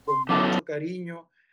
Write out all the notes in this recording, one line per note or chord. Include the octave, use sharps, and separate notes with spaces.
C6
F#2 F#3 B3 E4 A4 D6